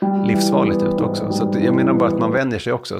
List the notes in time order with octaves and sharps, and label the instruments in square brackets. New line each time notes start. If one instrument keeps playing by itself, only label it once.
[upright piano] G3
E3
B3
G#2
G3
E3
B3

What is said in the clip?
livsfarligt ut också. Så jag menar bara att man vänjer sig också.